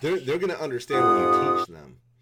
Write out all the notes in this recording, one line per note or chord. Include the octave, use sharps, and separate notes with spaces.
F2 G#2 F4 G4 F#5 D#6